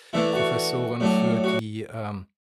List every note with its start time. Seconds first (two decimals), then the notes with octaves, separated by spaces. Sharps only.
0.13 E3 A3 D4 E4
0.35 F#4
1.00 A2 F#3 D4
1.44 F#4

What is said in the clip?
Professorin für die ähm,